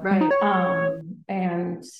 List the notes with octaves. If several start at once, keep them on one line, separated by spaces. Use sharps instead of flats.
G3
D#4
C#5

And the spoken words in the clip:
Right. Um, and